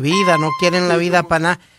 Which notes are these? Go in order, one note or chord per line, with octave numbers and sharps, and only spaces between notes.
C6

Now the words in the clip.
vida, no quieren la vida para nada.